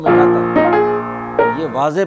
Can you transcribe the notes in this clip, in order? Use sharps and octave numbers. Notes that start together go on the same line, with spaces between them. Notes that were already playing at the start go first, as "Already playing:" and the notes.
A#1 A#2 F3 F4
D#4
F4
G#4
A#4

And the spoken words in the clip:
مٹاتا ہے۔ تو یہ واضح